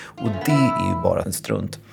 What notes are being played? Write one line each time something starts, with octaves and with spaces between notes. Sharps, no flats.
F4
A3
C#4
B3
E4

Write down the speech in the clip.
Och det är ju bara en strunt.